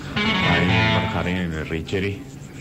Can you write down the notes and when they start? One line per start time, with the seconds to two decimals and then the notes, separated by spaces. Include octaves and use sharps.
0.17 G#3
0.25 A3
0.34 F#3
0.43 E3
0.51 C#3
0.69 A2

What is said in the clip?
Ahí en Bar Jardín, en el Richeri.